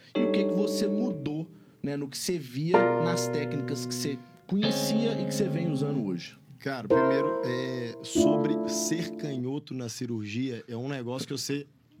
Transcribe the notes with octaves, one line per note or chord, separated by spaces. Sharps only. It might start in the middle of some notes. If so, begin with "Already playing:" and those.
G3 D4 D#4 G4 A4 C#5
B2 F4 A#4 D5 A#5
D2 G#3 C4 C#4
E4 A#4 C5
A3 D4 E4 F4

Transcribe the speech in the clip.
e o que, que você mudou né, no que você via nas técnicas que você conhecia e que você vem usando hoje? Cara, primeiro, é, sobre ser canhoto na cirurgia, é um negócio que você.